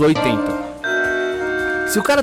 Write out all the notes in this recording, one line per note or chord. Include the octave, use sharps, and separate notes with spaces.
D4 D#4 C5 F5
B2 F#4 A#4 E5 G6
A#3 D#4 F5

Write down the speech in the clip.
80. Se o cara